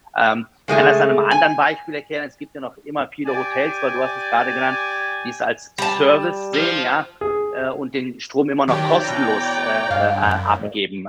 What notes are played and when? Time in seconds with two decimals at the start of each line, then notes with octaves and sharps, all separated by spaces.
0.68 C#3 G#3 A3 G#4
1.31 G#5
3.26 G4 D5 G#5
5.78 G3 A5
6.54 F3
7.21 G#4
8.68 D#3 F#3 G4 C#5 D5 G5
9.04 B2 E3 A#5
9.91 G2 F5
10.23 F#2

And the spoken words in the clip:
Ähm, kann das an einem anderen Beispiel erklären? Es gibt ja noch immer viele Hotels, weil du hast es gerade genannt, die es als Service sehen, ja, äh, und den Strom immer noch kostenlos äh, äh, abgeben.